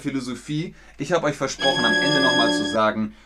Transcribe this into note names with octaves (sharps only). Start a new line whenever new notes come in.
F3 F#3 D4 G#6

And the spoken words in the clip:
Philosophie. Ich habe euch versprochen, am Ende nochmal zu sagen,